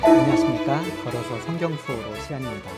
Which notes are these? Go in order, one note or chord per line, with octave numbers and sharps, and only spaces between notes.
D#4 E4 C5 D#5 E5 A5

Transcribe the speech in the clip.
안녕하십니까? 걸어서 성경 수업으로 시간입니다.